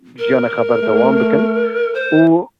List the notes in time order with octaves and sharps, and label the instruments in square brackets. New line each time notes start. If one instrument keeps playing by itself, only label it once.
[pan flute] A#4
[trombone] A3
[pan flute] C5